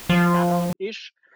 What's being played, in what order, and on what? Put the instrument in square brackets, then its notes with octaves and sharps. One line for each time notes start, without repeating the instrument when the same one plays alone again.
[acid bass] F3